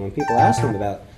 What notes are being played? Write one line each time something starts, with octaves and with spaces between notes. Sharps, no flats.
G5
A5
A2 G5
A#2